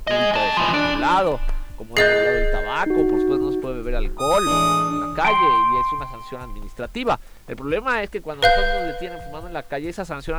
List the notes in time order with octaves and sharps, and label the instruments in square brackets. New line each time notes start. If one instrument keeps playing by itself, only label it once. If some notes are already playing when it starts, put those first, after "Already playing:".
[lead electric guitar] G#4 D#5
D#5 A5
E3 F3
D4
[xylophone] G#4 D#5 F#6 [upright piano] G6 A6 C7
[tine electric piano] D#4 F#4
[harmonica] D#6
[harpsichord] A2 E3 G#3 [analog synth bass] D4
[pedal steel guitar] G5 C6
[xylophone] B4 F5 G6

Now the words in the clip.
pública debe ser regulado, como es regulado el tabaco, por supuesto no se puede beber alcohol en la calle y es una sanción administrativa. El problema es que cuando nosotros nos detienen fumando en la calle, esa sanción